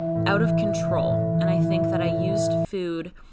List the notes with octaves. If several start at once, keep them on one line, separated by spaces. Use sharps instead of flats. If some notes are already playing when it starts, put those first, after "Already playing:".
Already playing: E3
A2
E3
E3
A2
A2
E3
E3
A2
A2
E3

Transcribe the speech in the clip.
out of control. And I think that I used food